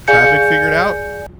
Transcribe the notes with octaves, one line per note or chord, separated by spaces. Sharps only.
G#4 D5 F5 G#5 G6 C#7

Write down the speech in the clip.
traffic figured out.